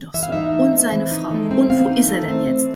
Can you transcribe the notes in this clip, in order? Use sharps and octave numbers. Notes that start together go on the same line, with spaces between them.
E3 E5
F5
D#4 E5
A3
C4
E3
D#4
A3
C4
E3 F5
D#4
A3
C4
E3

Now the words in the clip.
doch so. Und seine Frau. Mhm. Und wo ist er denn jetzt?